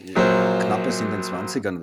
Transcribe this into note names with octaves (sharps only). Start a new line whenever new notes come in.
A#1 F#3 A#3 C5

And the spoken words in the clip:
äh, Knappes in den 20ern